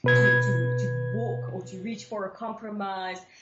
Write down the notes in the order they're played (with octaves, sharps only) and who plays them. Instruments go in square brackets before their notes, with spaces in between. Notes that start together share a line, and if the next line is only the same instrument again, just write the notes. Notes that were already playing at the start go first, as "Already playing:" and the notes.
[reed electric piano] B2 B4 G#6